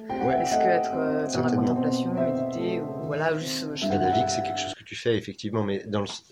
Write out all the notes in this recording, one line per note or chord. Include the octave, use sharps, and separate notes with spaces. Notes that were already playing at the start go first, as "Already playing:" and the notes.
Already playing: A3
C4 G5
F#5
E5 G5
A3 D#5 F#5
C4
B2
C4
C4 C5 E5
A3
D#3
C4
G2 E5
F#5
E5
F#5
E5
F#5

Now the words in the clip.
Ouais. Est-ce que être euh, dans la contemplation, méditer ou voilà juste. euh, Je d'avis que c'est quelque chose que tu fais effectivement, mais dans le,